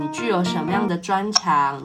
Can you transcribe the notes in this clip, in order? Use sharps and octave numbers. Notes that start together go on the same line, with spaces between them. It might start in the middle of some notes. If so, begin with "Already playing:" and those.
Already playing: D#4
F4
A#3
B3
A#3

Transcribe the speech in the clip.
你具有什么样的专长？